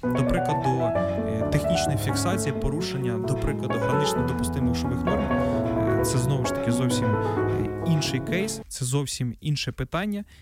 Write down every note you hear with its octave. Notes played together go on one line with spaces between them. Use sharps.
B2 B4
C#5
B3 D5
F#5
E3 A5
G#5
E3
E5
F#2 D5
A3
D2 D5
D5
D2 E5
F#5
G#2
C#4
A3
A3
F#3
F#3
A2
G#3
C#4 C#5
B4
F#3 A4
G#4
E2 B4
E2
E2
C#4
C#2 C#5
C#5
B2 C#5
C#5
A2
E4
A2 E4
F#4
C#2 B4
F#3
C#4 C#5
B2
G#2 B4
B4
E3 A4
G#4
G#2 F#4
G#2
E3
C#3
A3